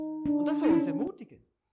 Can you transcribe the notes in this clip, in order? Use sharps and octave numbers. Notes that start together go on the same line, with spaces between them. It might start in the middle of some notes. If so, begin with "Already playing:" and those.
Already playing: D#4
D4
D#4
C#4 E4